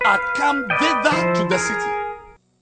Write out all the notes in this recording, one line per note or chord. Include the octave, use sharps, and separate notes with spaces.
B4 F5
B4 D5 D#5 G5
F3 E4 C5
G#4 A#4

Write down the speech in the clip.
art come thither to the city,